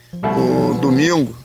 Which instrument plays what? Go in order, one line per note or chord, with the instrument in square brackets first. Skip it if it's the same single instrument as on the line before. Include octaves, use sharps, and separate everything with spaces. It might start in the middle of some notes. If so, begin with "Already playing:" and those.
[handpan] F3
[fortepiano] C2 B2 A3 E4 [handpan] G3
[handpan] F3
E3
B3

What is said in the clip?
no domingo.